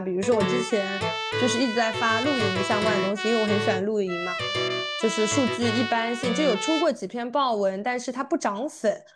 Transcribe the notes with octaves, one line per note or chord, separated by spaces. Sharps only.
B3
A3
D3 F#3 A4
F#4
E3 A3 A4
A2 D3 B4
B4
B2 A4
A2
B2 F#4
A2 D3
B2 E3 E4
B2 E3
F#3
B2 E3
F#4
A2 D3 F#4
E5
B2 D5
B2 E3
D5
E4
A2 D3
B2
A2 F#4
F#4
F#3 B3 D5
A4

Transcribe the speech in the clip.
比如说我之前就是一直在发露营相关的东西，因为我很喜欢露营嘛。就是数据一般性，就有出过几篇爆文，但是它不涨粉。